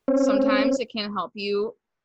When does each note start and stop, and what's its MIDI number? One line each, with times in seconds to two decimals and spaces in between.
0.08 0.76 60
0.08 0.76 61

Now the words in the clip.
sometimes it can help you